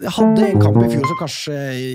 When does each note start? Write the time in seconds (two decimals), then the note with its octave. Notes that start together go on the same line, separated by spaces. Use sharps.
0.20 A3
0.42 G4
0.54 G#2
0.75 A#2
1.04 C6